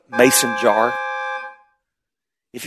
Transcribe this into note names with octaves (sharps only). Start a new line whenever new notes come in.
C5 G#5 D6